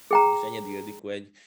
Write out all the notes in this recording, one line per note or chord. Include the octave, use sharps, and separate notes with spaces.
G#4 G5 A#5